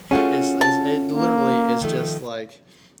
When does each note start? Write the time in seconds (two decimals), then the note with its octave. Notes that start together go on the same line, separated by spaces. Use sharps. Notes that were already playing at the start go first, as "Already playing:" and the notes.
0.11 A3 C#4 F4 F#4 G#4
0.61 A5
1.13 A#3
1.81 D#3 F3 A3